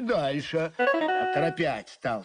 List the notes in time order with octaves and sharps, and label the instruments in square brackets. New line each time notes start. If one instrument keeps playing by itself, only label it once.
[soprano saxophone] B3
C#5
E4
D#4
F#4